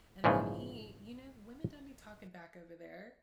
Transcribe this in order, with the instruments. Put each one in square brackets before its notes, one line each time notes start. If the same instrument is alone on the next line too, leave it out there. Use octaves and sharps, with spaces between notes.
[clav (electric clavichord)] A#1 G#2 C#3 E3 F3